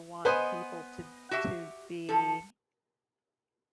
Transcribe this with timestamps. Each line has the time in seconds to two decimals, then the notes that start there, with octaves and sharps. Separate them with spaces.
0.25 B3 B4 C5 D#5 G#5
1.31 F#4 G4 E5
2.09 F3 A4